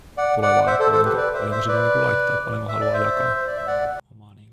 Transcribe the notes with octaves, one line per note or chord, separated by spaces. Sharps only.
D5 F#5
D5 F#5
C5 E5
A4 C5
A4 C5
G4 B4
B4 D5
C5 E5
C5 E5
B4 D5
E5
D5
C5 E5
C5
D5
E5
D5 F#5